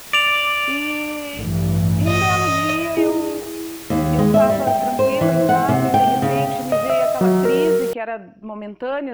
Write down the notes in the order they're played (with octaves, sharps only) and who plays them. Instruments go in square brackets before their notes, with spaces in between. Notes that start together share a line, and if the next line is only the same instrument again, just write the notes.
[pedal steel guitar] D5 [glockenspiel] D7 F7
[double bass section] A1 G2 E3
[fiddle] D#5
[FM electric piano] E4 G#4
[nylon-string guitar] D#2
G#3
E5
G3
G5
C5
E3
F#5
C3
G5
C#3
[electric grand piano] D#5
E5
F#3
A#4